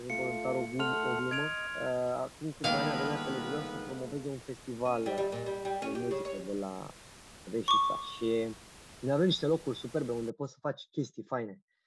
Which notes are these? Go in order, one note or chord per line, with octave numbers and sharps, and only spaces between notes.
A3 F4 C#7
A3 A4 F#5 C6 F6 F7
D#5 G#6 D7 F7
G1 D#3 G#3 A#3 B3 A4 B4 F5
C#4
G3
G3
A#2
G3
G3
C#4
G4
C#3
C#5
C#6 D6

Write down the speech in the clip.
involuntar o, gum, o glumă, uh, acum câțiva ani a venit la televizor să promoveze un festival uh, de muzică de la Reșița și noi avem niște locuri superbe unde poți să faci chestii faine.